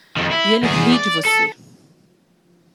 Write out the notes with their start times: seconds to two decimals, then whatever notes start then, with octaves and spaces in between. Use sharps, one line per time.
0.16 F2 D#3
0.31 E4
0.63 E2 G#4
0.92 D5
1.25 A4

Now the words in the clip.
e ele ri de você.